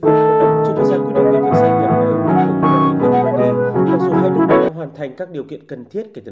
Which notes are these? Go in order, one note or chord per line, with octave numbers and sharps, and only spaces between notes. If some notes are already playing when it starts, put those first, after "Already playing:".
D#3 A3 D#4 A4
D#3 A3 D#4
C#3 G#3 B3
C#3 G#3 B3 C#5
D#5
E5
F#5
A2 E3 B3
A2 E3 B3
D#3 F#3 C#4
F#5
D#3 F#3 C#4 C#6
B2 G#3 B3
F#5
E5
C#5
B2 G#3 B3 D#5
B4
C#3 F#3 C#4 F#4
E4
F#4
C#3 F#3 C#4 E4
E4
E3 B3 E4 F#4 A4 C#5